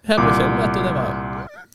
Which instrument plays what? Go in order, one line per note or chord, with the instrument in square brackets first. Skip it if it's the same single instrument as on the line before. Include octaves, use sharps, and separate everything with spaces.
[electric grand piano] C2 A#2 D6